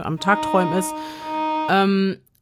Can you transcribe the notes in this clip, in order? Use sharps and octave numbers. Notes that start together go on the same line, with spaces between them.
D#4
D#4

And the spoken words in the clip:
am Tagträumen ist. Ähm,